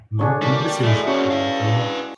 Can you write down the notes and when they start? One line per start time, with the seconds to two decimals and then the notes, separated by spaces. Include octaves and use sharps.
0.19 D3 D4 G#4 C#5
0.42 D#3 G3 A#3 D4 F#4
0.83 G#3 A3 D4 E4 B4
1.07 A#3 C#4 F#4
1.31 E4 B4 F5